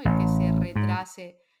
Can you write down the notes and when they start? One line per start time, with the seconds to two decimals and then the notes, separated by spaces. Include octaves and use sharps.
0.05 A1
0.76 G#2